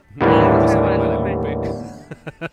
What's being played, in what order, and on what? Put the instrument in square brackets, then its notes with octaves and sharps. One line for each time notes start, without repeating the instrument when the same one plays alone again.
[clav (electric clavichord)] D#2 A2 D3 E3 G3